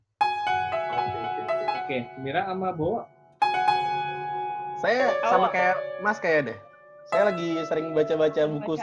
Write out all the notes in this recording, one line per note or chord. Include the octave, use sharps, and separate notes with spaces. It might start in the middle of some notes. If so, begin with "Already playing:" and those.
G#5
F#5
E5
F#5
G#5
F#5
E5
G#5
F#5
G#5
F#5
G#5
C#5
D5
C#5
D5
E5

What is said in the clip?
Oke oke oke Oke, Mira sama Bowo. Saya sama kayak Mas kayak deh. Saya lagi sering baca-baca buku Baca.